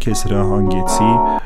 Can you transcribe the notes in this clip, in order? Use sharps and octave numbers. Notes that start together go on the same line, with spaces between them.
F#4
F#3
A3 C4 D4 A#4